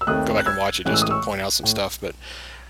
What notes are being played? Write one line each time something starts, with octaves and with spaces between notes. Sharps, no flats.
E6
D#2 D#3 A3 C4 D#6 F#6
F#6
E6 G#6
A2 E3 G#3 C#4 F#6
E6
D#6
C#6 E6
A2